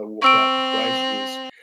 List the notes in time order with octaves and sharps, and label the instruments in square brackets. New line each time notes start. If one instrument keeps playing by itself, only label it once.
[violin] C4 [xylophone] C#6 E6 D7